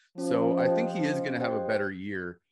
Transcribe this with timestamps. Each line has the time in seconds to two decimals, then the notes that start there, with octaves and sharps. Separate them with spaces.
0.18 F3 C#4
0.58 G4 C5 D#5 G5
0.99 C#4
1.40 G4 C5 D#5 G5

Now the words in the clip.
So I think he is going to have a better year.